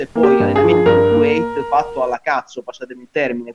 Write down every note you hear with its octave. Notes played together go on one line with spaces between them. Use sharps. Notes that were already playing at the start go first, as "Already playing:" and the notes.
A#3
G4
G2
G#4
F3
G2 A#4
A#3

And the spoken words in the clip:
e poi allenamento del Kuwait fatto alla cazzo, passatemi il termine.